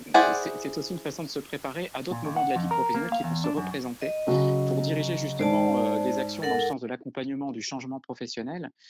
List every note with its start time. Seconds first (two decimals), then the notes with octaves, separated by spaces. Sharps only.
0.14 E4 G#4 C5 D5 F#5
2.11 A#2
2.25 D#2
2.36 F#5
2.56 F2
2.71 A#4
2.94 A#3
3.12 F5
3.24 E2
3.44 D4
3.57 F#2
4.02 D#5
4.27 C#3 F#3
5.39 G#2 C5 D5 A5
6.42 A4 A#4 F#5